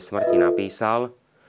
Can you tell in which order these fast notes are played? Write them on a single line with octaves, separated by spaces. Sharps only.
E5 D#5 B4 F4 A4